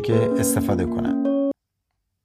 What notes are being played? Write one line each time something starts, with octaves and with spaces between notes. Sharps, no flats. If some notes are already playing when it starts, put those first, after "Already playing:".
Already playing: G#4
A#3 B4
C#4
A#3
F4
A#3
C#4
C#4 C#5